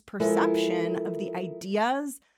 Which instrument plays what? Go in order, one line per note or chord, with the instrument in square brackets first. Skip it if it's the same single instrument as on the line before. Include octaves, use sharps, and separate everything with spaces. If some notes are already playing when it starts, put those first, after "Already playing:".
[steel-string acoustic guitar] F3 G#3 E4 F4 A4 A#4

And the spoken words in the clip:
perception of the ideas,